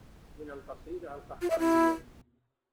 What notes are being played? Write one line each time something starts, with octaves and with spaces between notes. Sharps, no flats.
F4
E5
E4